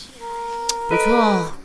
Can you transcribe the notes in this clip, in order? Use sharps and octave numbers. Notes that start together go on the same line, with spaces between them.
A#4
A4 B4 D#5 D7